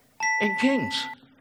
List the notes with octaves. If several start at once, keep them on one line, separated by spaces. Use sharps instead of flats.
A5 B6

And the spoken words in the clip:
in Kings?